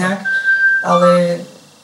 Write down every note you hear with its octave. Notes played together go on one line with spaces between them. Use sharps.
G6
G6
D6
E6